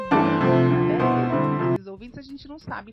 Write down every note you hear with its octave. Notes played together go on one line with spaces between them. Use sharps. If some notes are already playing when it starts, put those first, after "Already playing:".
Already playing: C5
G2 E3 A3 D4
C3 F3 A3 C4
D2 D3 F3
B2 B3 E4 C5
D3 G3 C4 E4
C3 F3